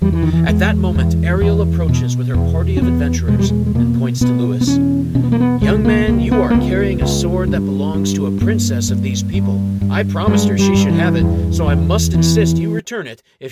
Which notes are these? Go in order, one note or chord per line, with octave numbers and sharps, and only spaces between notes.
E2 G3
E3
D#3
E3
E2 G#3
E2
E2
B2
E2
C#4
E2 B3
B2 G#3
G3
G#3
G#3
B2 A#3
B2 B3
B3
E2 C#4
B2 C#4
B3
A#3
B3
C#2 G#3
A#3
C#2 A#3
B3
A#3
C#2 B3
C#2
G2
G2
G2 A#3
G2
G2
G2
G2 G#3
G3
G2
E3
E2
E2
E2 E3